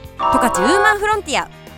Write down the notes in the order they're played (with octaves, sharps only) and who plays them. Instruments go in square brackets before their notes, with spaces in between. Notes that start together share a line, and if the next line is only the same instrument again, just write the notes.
[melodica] G3 C4 E4 [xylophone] A#5 C#6 D6
[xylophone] C5 [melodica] F#5 G#5 C#6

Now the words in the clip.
十勝ウーマンフロンティア。